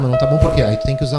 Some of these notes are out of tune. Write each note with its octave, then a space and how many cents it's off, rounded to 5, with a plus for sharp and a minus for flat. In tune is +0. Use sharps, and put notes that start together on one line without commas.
E5 -40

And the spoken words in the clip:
mas não tá bom por quê? Aí tu tem que usar